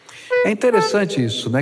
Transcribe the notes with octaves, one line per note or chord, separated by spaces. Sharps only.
B4
A4